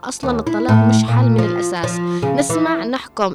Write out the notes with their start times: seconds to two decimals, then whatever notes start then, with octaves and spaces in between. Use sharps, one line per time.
0.23 D#2
0.47 E4
0.69 A2
1.08 A#2
1.38 F3
1.84 F3
2.22 C#3
2.49 E3